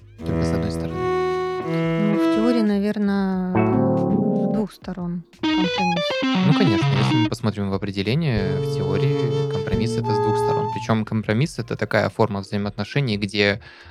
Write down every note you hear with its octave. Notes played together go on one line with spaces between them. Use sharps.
E2
F#4
E3
E4
A2 F#4 E5
D3 A3 C4
G3 G#3 A#3
D#4
B4
G#5
D5
C5
C4
F#3
C4
E4
C#3
C2
D#4
A#2 C#3 A4
A#2
G#4 A5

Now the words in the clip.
только с одной стороны? Ну, в теории, наверное, а, с двух сторон компромисс. Ну, конечно, если мы посмотрим в определение, в теории компромисс это с двух сторон. Причем компромисс это такая форма взаимоотношений, где